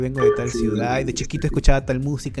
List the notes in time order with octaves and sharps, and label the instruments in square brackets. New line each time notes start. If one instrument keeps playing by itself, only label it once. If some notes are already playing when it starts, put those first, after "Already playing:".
[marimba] G#4 D6 A6